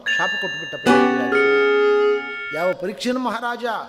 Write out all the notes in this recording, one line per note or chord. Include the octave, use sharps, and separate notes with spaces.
G#6 A6 F7
B3 C#4 G4 E7
G#4 F6 C#7